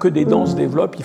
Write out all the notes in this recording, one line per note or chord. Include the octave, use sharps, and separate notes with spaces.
B3
A3
C#4
F3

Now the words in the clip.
que des dents se développent, il